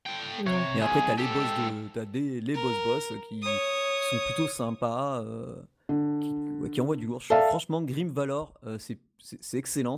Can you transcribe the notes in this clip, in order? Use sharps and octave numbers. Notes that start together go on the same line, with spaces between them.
A4 G5
C3 C#5
B1 G#4
G#2 G4 A4
A#4
C#5 D#6
D3
A4 D5 E5 F5 A5